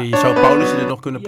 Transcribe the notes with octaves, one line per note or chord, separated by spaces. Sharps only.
D4 C#5
B3 B4
F#3